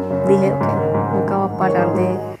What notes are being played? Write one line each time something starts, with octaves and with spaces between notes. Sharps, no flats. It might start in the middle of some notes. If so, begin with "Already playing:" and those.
Already playing: F#2
C#3
C#3
C#3
G#2
D#3
G#2
D#3
G#2
G#2
D#3 C#5
G#2 G#4
G#2 F#4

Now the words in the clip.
dije, ok, nunca voy a parar de